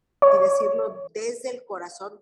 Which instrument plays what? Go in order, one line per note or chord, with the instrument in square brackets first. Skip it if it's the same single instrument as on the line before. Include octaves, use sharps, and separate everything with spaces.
[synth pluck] C#5